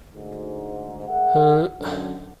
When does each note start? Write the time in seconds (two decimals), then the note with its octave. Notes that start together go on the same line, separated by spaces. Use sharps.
0.14 D2 G#2
1.08 G#4 A#4 E5 F#5
1.80 F#2 D3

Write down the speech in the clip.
嗯，